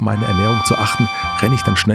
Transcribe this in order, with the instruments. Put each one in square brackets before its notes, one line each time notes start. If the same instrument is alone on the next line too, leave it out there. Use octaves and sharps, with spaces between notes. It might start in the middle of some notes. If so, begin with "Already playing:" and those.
[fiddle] G5 D6